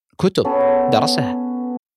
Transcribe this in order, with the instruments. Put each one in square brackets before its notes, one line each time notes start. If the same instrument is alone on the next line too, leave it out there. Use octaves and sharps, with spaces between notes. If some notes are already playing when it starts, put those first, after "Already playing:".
[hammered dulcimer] B3 C#4 A4 B4